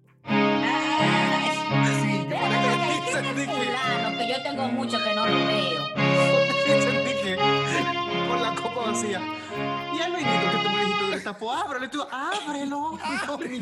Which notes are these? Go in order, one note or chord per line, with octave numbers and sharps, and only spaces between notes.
C#3 G#3 D#4
C#3 F3 G#3
C#3 G#3
C#3 G#3 F4
C#3 G#3
G#4
C#3 F3 G#3 F5
A#2 G#3
D#5
C#3 F3 G#3
C#3 F3 G#3 C#5
C#3 G#3
C#3 G#3 G#4
F4
C#3 F3 G#3 F4
A#2 G#3 F4
D#4
C#3 G#3 F4
C#3 F3 G#3 G#4